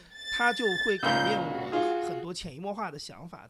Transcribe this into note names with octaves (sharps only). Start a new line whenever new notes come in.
A6
C#2 A#2 G6
F#4
F4 G#4